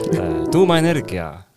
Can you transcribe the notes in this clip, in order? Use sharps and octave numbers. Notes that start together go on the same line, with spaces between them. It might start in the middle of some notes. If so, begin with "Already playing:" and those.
Already playing: A2 A4 B4
E3 F4 G4
A2 E4 F#4
E3 D#4 F4
E3
A2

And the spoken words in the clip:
äh, tuumaenergia,